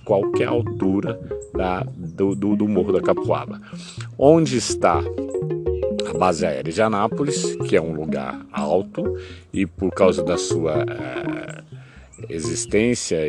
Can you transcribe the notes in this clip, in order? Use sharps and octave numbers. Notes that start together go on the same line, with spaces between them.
C3
F4
G#2 D#4 F#4
D#4
G#2
F4
G#2 D#4 F#4
C#4 A#4 C#5
C#2 G#4 C5
C#2 F4 G#4
C3
D#3
C3
G#3
G#3 G#4
F#4
F3 F4
D#4 F#4
A#2
G#3
F3
A#2
F2
G#3
F2 F4
F4 G#4
F2 F4 G#4
F#4 A#4
C#4 G#4 C5
C5
F#4 A#4
D#3
F4 G#4
D#2 F#4 A#4
G#4 C5
G#3
G#4 C5
A#4
C3 G#4 C5
G#3
D#3
C3
A#4
F3 G#4 C5
F#4 A#4
F3
F4 G#4
C3 F4 G#4
F3
G#3
C#4
G#3
G#3
C5
F2 F#4 A#4
F2
F2
F2
C5
G#3 F#4 A#4
G#4 C5
C#4
F#4 A#4
A#2 F4 G#4
A#2 F4
C3 D#4
F4
D#3 D#4
F4
D#3
C3
C2
A#2
A#2 F4
C2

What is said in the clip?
qual que é a altura da, do, do, do Morro da Capuava. Onde está a base aérea de Anápolis, que é um lugar alto e por causa da sua é, existência